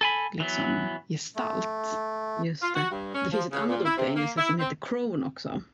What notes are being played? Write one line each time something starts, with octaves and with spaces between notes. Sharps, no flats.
A4 G#5 B5
E3 F#3 B3
A3
F4
F#4
G2
C#4
F3
C#3
A#2
E4
C3
A#3
E4
C4